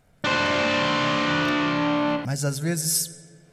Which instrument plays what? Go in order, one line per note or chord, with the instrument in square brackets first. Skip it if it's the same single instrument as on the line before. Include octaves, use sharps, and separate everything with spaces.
[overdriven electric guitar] D4 C5